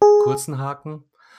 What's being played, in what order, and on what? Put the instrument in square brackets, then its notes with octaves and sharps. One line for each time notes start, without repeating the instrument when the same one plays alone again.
[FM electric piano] G#4